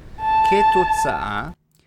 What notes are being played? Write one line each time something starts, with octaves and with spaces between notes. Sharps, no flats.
A5